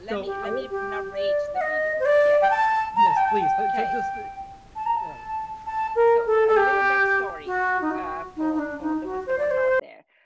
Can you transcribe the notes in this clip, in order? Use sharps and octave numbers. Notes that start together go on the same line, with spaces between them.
G4
G4
D5
F#5
D#5
C5
D5
G5
A5
A#5
A5
G5
A5
G5
A5
A#5
A5
A5
A#4
A4
A4
G4
F#4
D#4
F#4
D#4
D#4
D4
D#4
F#4
C5
D5
C5